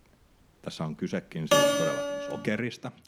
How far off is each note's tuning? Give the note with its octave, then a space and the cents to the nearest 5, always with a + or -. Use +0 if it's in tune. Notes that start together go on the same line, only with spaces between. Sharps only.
D4 -45